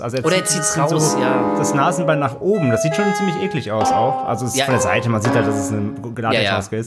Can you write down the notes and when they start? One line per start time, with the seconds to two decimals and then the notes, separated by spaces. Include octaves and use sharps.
0.23 G#4 D#5 F#6
0.99 E3 G3 G#3 D4 D#4 F4
1.86 C#4
2.54 E5
2.91 G#4
3.81 C4
4.70 C5
5.25 C#3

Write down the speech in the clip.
also er oder zieht es raus, so ja, das Nasenbein nach oben, das sieht schon ziemlich eklig aus auch, also es ist ja, von der Seite, man sieht halt, dass es eine Granatmaske ja, ja.